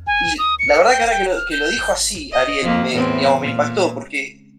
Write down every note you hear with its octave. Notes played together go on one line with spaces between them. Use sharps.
G#5
D#6
C#7
G5
G5
F6
G6
D#5
F2 A#3
E2 A2 C4
A#2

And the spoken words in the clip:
y la verdad que ahora que lo, dijo así, Ariel, me, digamos, me impactó, porque